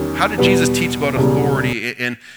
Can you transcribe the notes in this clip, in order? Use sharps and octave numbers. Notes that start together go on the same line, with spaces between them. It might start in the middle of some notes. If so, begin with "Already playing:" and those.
Already playing: E2 D#3 G3 C#4
E2 B2 G3 B3
E1 E2 C#3 G3